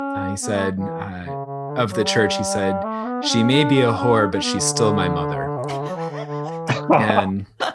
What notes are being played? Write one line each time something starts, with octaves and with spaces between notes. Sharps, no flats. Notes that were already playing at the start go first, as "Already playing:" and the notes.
Already playing: C#4
B3
A3
E3
C#3
C#3
D3
F#3
G3
G3
A3
B3
D4
C#4
D4
C#4
C#4
D4
D4
B3
D3
D3
C#3
D3
B2
D3
C#3
D3
F#3
E3
D3
D3
E3
D3